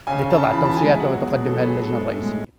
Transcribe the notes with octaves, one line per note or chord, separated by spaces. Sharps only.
C#3 G#5
C#3
A5
C#3
E3 B5
A5
E3
G#5
G#3 E5
F#3 F#5
B2
B2
F#3 A4
B4
B2
G#4
B2 A4
G#3
A2
G#3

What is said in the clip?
لتضع توصياتها وتقدمها للجنة الرئيسية.